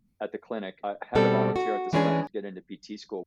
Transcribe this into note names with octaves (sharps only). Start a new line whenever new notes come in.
B2 G3 C4 A4
F#4
E3 G#3 C#4 D4 G4 G#4